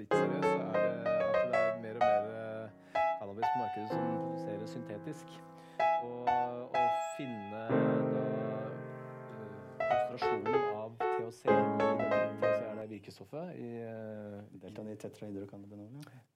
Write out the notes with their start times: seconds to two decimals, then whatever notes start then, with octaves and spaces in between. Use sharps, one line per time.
0.11 D#3 F#3 C#4 G#4 C5
0.42 A4 C#5
0.74 C5 D#5
1.06 D#5
1.20 C#5
1.34 C5 D#5
1.53 C#5 E5
2.01 D#5 F#5
2.95 E5 G#5
3.42 F#5 A5
3.90 E3 C4
5.79 E5 G#5
6.27 F#5 A5
6.74 E5 G#5
7.69 C3 D#3 A3 C4
9.80 E5
9.90 D#5 F#5
10.22 F#4 A4
10.46 A4
10.53 G#4
11.00 F#4 A4
11.47 A2 G#3 C#4 G#4 C5
11.80 A4 C#5
11.99 E5
12.11 C5 D#5
12.42 C5 D#5